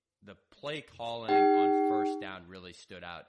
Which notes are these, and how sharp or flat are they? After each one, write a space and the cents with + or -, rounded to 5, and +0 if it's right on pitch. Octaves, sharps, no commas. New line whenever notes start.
D#4 +0 G4 +45 F#5 +45